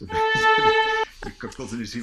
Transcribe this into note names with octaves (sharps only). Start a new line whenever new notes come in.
A4